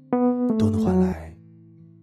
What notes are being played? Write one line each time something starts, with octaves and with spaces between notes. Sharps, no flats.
B3
A3
F#3